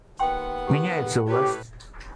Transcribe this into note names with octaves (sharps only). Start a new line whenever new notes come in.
D#2 B3 F#5 G5 C6
G4 G#4 D5
A2 G4 B4 C#5 D5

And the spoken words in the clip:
меняется власть,